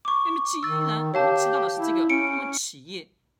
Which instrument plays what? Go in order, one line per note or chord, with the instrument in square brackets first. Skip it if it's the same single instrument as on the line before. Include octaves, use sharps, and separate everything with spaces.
[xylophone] C#6 D6
[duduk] D#3 [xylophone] E6 A6
[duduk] G4 [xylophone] C#5 F5 A5
[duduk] E4
[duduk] C#4 [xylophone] C#7 D7